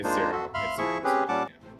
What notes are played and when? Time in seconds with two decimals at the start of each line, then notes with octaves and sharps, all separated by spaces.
0.04 G#3 A#3 D4 D#4 F4 C5
0.31 F#4 A4
0.54 E5 F5 B5 C6 F6
0.78 F3 E4 G#4 E5 C#6
1.04 C4 C#4 G4 G#4 B4
1.28 A#2 G3 C#4 F#5 A5 D6